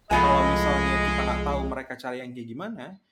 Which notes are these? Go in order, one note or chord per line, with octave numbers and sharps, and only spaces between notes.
C2 F3 G#3 A3 B3 D#5 G#5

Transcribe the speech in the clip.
kalau misalnya kita nggak tahu mereka cari yang kayak gimana,